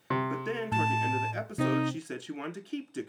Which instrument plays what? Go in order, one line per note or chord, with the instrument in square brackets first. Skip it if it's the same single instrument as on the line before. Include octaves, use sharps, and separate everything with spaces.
[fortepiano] C3
[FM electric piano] A2 [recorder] A5
[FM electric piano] C3 C4 [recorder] D#4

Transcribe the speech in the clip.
But then, toward the end of the episode, she said she wanted to keep Dick